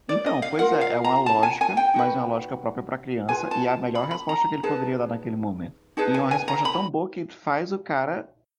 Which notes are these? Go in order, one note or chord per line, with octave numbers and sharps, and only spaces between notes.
D5
D#5
F5
F4 A#4 F#5
F5
A#5
A5
G#5
G#5
G5
D#4 F#4 B4
F4 G#4 B4 G#5
A5
B5
B5
A#5
D#4 G#4 B4 A5
D#4 G#4 B4 A5
G#5
G#5
A#5
B5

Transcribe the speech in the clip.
Então, pois é, é uma lógica, mas uma lógica própria para criança e a melhor resposta que ele poderia dar naquele momento. E uma resposta tão boa que faz o cara